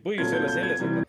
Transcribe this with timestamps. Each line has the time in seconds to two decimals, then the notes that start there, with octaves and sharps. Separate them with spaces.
0.18 A#2 F#3 A3 C4 G#6
0.33 G6
0.48 G6
0.63 G#6
0.79 C3 E3 G3 C4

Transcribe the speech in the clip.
põhjus ei ole selles, et nad